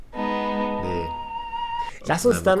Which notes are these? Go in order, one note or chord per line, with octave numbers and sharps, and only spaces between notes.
G#3 B3 D#4 A5
A#5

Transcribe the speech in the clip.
Nee. Lass uns dann.